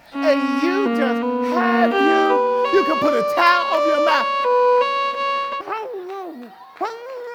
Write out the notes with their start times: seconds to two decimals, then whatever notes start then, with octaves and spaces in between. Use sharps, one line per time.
0.14 C#4
0.86 A#3
1.22 B3
1.58 A#3
1.93 G4
2.30 B4
2.65 C#5
3.02 D5
3.38 C#5
3.73 D5
4.09 C#5
4.45 B4
4.81 C#5
5.16 C#5